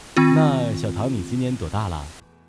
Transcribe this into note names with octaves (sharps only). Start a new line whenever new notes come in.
D#3 C4 F4